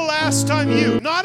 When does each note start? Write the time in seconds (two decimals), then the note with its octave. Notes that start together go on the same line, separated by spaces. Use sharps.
0.16 A2 C#4
0.66 A3 A#3 E4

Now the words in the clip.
last time you, not